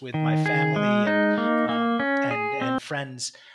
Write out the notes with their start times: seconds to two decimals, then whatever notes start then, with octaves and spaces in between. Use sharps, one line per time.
0.14 D#3
0.46 G#4
0.76 G#3
1.07 D#4
1.38 A#3
1.69 A#3
2.00 C#4
2.31 G#4
2.61 C4